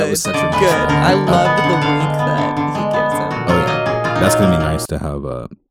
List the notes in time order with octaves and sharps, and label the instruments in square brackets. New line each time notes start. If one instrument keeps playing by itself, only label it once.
[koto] D#5
D3 D5
G#3 B4
B3 A#4
D3 A#4
D3
G#3
F#5
B3
F#5
D3
F#5
D3 F5
G#3
B3
D3
D3
G#3
B3
D3
A#2 F#4
F#3 F4
A#3 D#5
A#2 G#4
A#2 F4
D#4
F#3 F4
A#3
A#2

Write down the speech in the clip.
That was such a nice Good. moment. I loved the wink that he gives him. Oh yeah. That's gonna be nice to have uh,